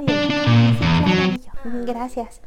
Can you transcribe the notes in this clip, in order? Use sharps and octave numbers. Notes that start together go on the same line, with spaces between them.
D4
D4
A#2
E2
F#3